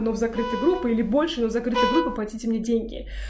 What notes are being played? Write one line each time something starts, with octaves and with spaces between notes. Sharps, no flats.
B4
B4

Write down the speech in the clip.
но в закрытой группе, или больше, но в закрытой группе, платите мне деньги.